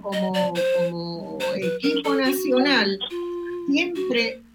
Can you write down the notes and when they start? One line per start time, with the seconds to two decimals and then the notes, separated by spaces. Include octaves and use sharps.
0.13 D#5
0.34 D5
0.55 C5
1.41 C5
1.62 B4
1.83 A#4
2.04 A4
2.25 F#4
3.10 F4
3.96 F#4
4.17 C5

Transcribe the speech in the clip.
como, como equipo nacional siempre